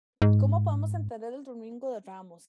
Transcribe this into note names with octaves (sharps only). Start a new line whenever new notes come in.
G#2